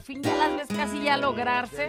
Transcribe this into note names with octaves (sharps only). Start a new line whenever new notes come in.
C#4 D#4 F4 G4 B4
G#3 E4